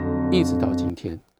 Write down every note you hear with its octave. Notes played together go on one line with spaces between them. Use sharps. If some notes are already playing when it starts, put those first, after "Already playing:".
Already playing: F2 D3 F#3 A#6